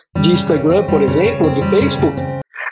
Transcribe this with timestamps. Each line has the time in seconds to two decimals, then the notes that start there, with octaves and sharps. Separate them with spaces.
0.15 G3
0.33 C#3
0.53 C#3
0.70 C4
0.88 G3
1.08 C#3
1.25 C#3
1.44 C4
1.61 G3
1.81 C#3
1.99 C#3
2.17 C4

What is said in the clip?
de Instagram, por exemplo, ou de Facebook,